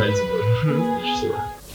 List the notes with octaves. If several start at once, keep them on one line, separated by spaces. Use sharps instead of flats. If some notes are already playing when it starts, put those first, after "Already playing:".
Already playing: G#3 B4
A#3 G#4
B3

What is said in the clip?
нравится больше, лучше всего.